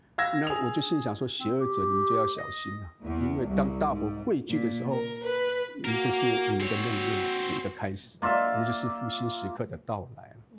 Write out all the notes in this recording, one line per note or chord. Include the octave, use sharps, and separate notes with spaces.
F5 E6 G#6 A#6
G#4 F7
C4
G4
D#5
E2
C2
G#2
A#2
A#4
B4
A#3 F#4 A#4
C4 F#4 C#5
A#3 F4 D5 E5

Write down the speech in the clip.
那我就心想说，邪恶者，你们就要小心啊，因为当大火汇聚的时候。你们就是你们的梦魇的一个开始啊，那就是复兴时刻的到来了。